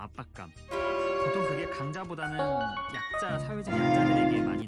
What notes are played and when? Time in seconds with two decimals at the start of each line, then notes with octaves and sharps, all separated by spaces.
0.71 G3 E4 F4 C#5
2.22 F#5
2.39 C#4
2.61 F#6
2.77 C#6
2.94 A#6
3.14 D#5
3.29 C#2
3.66 E2 A2 C3 D#3 F4 F5